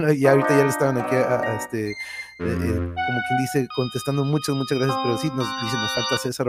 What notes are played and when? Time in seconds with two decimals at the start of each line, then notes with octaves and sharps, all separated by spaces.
0.24 F3 D#4
0.41 D4 D#4
0.99 B2 F#3
1.43 A#5
1.85 C7
2.39 F2
2.96 F#5
3.70 D#6
4.89 C4
5.40 A#5 D6 F#6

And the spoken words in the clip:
ahorita ya le estaban aquí a, este eh, eh, como quien dice, contestando muchas, muchas gracias, pero sí, nos dice, nos falta César